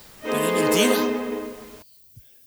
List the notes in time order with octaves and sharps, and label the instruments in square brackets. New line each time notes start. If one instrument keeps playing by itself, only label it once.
[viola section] A3 B3 D#4 G#4 C5 D#5